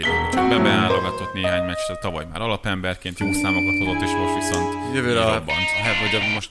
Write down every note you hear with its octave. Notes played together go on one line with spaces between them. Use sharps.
E1 B6 G7
C4 F#4
A2 E3 F#3
C5
D#5
F#2 D4 D7
E4 G#4 G#5
D#4
D4 F4
D#4
B2 G5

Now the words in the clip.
évben még csak bebeállogatott néhány meccs, tavaly már alapemberként jó számokat hozott, és most viszont Jövőre a, a, vagy a, most